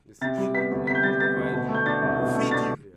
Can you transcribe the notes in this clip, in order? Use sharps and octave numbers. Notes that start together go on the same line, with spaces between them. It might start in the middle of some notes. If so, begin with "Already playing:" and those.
C3 A6
G3
B3 B6
D2
C3 B6
G6
G3 A6
B3 A6
D2
B2
A3
G6
D4 A6
C2
B2
A3
D4 A6